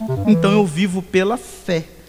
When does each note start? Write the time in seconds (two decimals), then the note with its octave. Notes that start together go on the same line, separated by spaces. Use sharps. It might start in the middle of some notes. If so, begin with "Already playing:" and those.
0.01 A3
0.09 C3
0.16 G2
0.24 G#3
0.32 E3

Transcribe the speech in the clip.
Então eu vivo pela fé